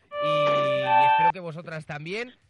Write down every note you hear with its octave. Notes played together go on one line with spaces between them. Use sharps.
D5
G5 A5